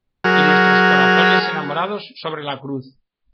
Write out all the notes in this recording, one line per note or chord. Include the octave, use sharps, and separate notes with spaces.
F#3 F#4 G#4 A#4 F6